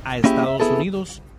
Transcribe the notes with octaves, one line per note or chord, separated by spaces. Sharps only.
A#3 C#4 E4 G4 G#4
E5
B3 E4 G#4 A4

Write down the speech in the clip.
a Estados Unidos,